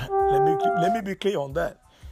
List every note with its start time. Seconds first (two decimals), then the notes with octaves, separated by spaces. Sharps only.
0.10 G4
0.62 F5